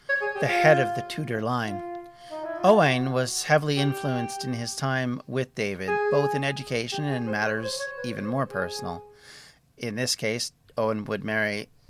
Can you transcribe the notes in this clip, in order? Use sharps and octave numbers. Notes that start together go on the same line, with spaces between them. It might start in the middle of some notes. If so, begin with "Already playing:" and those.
C#5
G#4
G4
F4
F4
D#4
E4
F4
F#4
G4
G#4
G4
G#4
C5
C#5
C5
C#5
B4
C5
G#4